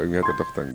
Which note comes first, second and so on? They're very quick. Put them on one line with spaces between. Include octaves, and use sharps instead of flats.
C6 G#6 G6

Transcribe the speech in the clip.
irgendwie hat er doch dann ein